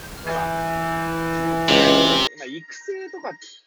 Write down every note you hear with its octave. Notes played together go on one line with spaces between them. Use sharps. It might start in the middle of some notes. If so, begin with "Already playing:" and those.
E3
C#2 C3